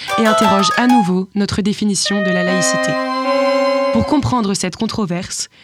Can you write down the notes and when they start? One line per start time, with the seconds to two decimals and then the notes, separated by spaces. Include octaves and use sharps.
0.08 G4 D5 D6
0.25 A4 B4 C5 E5
0.42 D5 E5 A5
0.59 D#6
0.71 C#5 D#5
0.89 G#5
2.06 D#5
2.47 C4 C6
3.25 C#4